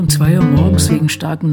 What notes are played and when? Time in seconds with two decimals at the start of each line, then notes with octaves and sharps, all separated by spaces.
0.08 D3
0.24 D3
0.40 D3 B3
0.56 F2
0.73 D3
0.89 A3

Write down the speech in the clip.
um zwei Uhr morgens wegen starken